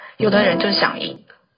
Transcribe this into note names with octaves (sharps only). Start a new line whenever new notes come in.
C3
G3
A#3
C4
E4